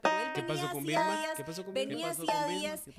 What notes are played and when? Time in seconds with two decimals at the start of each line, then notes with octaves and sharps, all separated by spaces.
0.05 D#4
0.96 D#4
2.28 A5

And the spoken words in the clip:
Pero él ¿Qué venía hacía días, ¿Qué pasó con venía Bismarck? ¿Qué pasó hacía con días,